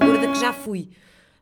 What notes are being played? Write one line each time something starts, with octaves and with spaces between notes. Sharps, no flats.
C#4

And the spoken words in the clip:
gorda que já fui.